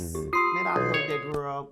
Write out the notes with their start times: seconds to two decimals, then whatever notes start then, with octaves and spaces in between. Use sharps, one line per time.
0.15 G4
0.33 F4 C6 D#6 E6 C7
0.76 B1
0.94 C#5